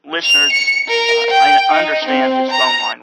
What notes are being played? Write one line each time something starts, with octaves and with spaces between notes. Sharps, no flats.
F7
C#7
A#4
G5
D#4
C4
A#5